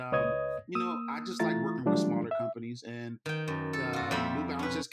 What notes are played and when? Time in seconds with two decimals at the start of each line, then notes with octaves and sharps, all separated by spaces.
0.12 C#2 B4 C#5 D#5 D#6 G#6
0.75 A#3 D#6 E6
1.40 E3 A3 E4 F4 A#5 A6
1.86 E3 F#3 G3 A3 D4 F4
2.31 E5
3.26 D#3 G5
3.48 F#2
3.73 A4
3.93 F4 F#4
4.11 F2 G3 C4 C5 E5 B5
4.59 C#4 B4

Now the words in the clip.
um, you know, I just like working with smaller companies and the uh-huh. um, New Balance just